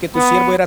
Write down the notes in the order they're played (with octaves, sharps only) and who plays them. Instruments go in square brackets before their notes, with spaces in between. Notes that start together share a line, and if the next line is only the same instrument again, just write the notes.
[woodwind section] B3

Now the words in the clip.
que tu siervo era